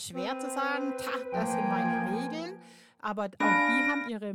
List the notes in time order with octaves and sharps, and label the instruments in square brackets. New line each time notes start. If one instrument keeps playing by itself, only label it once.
[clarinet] C4 [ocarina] B4 [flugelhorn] C5
[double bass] F3 A#3 [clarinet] G5 [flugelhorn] G#5
[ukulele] D4 [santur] B4 F5 G#5 [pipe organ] A#6 [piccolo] D7